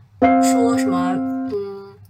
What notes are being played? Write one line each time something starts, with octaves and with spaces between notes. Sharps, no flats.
C4 F5 C7